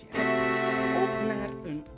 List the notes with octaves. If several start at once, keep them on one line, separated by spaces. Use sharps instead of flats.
C3 A3 C4 F#4 E5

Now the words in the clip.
jaar. Op naar een